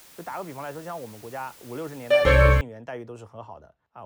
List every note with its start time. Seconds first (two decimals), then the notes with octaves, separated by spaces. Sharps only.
2.10 D5
2.25 C2 A4 C5 C#5